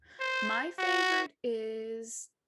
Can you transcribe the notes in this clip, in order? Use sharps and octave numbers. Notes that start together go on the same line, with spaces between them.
C5
F#4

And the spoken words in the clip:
My favorite is